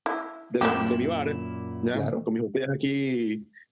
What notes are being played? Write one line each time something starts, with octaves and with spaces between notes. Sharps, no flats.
E4
F#2 A#2 A#3 C4 E4 G4